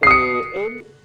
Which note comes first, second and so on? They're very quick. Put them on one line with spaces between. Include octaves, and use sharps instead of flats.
C7 D#6 C#7